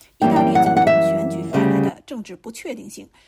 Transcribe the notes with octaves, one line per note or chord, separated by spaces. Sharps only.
F#2 E3 G3 A#3 G5
G5
F#5
F#5
F#5
E5
D2 C#3 G3